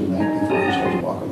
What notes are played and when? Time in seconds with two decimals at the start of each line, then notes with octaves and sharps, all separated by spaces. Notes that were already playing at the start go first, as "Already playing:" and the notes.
0.20 D#4 G#5 A#5
0.50 C#4 G4 A4 A5 A#5 D#6
0.68 F#5
0.85 F3 G3 C6